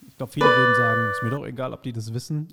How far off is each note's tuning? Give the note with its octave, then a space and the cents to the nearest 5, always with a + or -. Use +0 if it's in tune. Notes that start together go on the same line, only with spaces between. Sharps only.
B4 +10 D5 +0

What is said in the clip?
Ich glaube, viele würden sagen, ist mir doch egal, ob die das wissen.